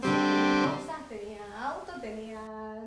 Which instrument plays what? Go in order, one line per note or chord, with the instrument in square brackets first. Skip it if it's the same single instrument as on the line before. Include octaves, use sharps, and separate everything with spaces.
[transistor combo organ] D3 G3 C4